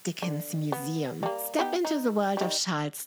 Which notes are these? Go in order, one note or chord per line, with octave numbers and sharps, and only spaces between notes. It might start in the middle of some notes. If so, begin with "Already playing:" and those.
D3
B3
G3 A#3
B3 D#4 G4
D#4
D#3 G3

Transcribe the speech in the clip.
Dickens Museum. Step into the world of Charles